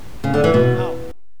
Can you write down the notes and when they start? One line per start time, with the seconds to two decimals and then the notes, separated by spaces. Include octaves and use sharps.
0.24 C#3
0.34 D3
0.44 E3
0.54 B2